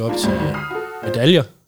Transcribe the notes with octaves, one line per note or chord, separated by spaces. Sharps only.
G#3 A#3 D4 D#4 F4
A1 D2 G2 C5 B5
G#2 D3 D#3 F#3
B5 D#6 F6 C7
F#4 A4
A#2 C5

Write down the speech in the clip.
op til medaljer